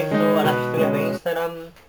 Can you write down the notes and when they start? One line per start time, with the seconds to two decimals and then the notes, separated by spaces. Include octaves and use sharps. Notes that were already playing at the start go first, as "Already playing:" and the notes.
Already playing: D#3 C#5
0.11 G#3 D#4
0.44 B2 B4
0.77 G#3 C#4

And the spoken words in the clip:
esto a las historias de Instagram.